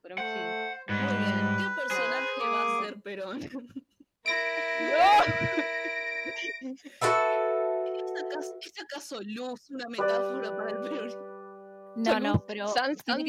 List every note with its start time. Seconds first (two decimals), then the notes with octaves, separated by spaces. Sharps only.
0.18 A3 C5 F#5
0.89 G#2 G3 B4
1.91 G#4 C5
2.40 A#3 D6
4.26 E4 A#4 A#6 D7
7.01 F#4 A4 B4 E5
9.98 G3 B4 D5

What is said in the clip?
pero en fin. Muy bien. ¿Qué personaje va a ser Perón? ¡No! ¿Es acaso, es acaso luz una metáfora para el peronismo? No, no, pero San- que.